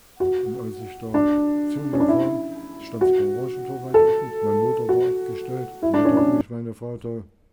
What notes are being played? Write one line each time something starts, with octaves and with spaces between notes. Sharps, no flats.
F#4
D4
C#4
D4
E4
F#4
A4
F#4
E4
D4
C#4
D4